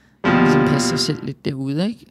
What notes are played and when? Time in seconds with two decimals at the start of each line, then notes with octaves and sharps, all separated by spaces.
0.24 D#2 B2 F3 G3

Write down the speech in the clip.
ligesom passe sig selv lidt derude, ikke?